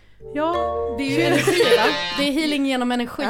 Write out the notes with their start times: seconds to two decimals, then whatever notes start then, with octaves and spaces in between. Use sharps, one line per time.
0.21 E1 G3 A4
0.54 D#2 A#2 A#4 D5 F5 C#6
1.08 C3
1.64 F1 F3 D5 D#6 A6 F#7